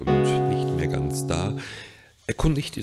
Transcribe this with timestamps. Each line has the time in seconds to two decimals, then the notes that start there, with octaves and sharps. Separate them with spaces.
0.07 C#3 G#3 B3 F#4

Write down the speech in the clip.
und nicht mehr ganz da, erkundigte